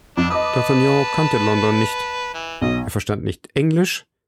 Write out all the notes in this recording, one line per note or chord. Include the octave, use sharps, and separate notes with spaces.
F2 D4
B4 D#5 A5 D6 D#6
E3
B1 D#5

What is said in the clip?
D'Artagnan kannte London nicht. Er verstand nicht Englisch,